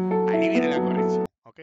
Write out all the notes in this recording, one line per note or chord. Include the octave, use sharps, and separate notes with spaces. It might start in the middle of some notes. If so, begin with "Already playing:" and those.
Already playing: F#3
A4
E4
B3
F#3
A4